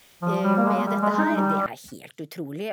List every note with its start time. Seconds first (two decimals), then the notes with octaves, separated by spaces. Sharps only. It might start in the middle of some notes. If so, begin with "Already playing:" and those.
0.22 F3
0.44 G3
0.57 A#3
0.65 G#3
0.87 G3
1.02 G#3
1.18 D#4
1.35 G3